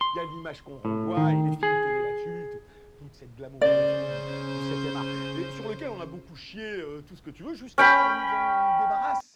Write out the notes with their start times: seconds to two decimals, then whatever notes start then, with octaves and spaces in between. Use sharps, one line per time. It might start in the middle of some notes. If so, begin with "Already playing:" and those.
0.01 C6
0.85 A2
1.17 D#3
1.63 G#4
3.61 C#3 C#4 C5 D5
7.78 C#4 G5 B5